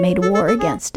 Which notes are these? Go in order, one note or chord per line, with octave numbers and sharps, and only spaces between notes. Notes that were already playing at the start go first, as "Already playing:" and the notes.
Already playing: C#5
A4
A4
A4
G#4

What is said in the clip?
made war against